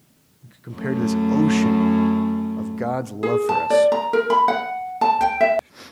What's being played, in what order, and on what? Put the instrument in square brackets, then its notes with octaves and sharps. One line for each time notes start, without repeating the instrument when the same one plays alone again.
[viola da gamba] F#2 A3
[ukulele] G#4
A5
D5
A#5
A#4
B5
F#5
A5
G5
E5